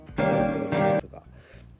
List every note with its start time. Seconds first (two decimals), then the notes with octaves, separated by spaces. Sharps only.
0.18 D#3 G3 A#3 C#4
0.72 D#3 G3 A#3 D4